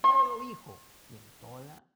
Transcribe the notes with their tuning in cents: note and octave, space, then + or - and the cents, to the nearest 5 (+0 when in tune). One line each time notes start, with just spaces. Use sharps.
C6 +40